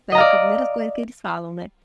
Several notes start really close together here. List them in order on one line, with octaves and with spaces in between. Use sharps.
D#5 A#5 F5 D5